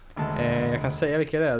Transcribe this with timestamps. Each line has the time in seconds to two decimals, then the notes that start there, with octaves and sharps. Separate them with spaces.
0.16 E1 D2 G#3 A5